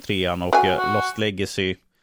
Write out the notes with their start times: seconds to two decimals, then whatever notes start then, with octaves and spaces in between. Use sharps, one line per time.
0.53 F#3 G#5
0.78 F#4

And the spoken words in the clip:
3 och eh, Lost Legacy